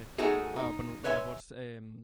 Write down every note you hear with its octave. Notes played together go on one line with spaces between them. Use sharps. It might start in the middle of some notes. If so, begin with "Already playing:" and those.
A#2 G#3 A3 D#4 F#4 G#4
D#4
B4 C#5 E5 G#5 C6